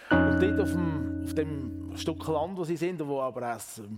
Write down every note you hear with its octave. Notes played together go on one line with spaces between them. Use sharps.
F2 C#4 D#4 F#6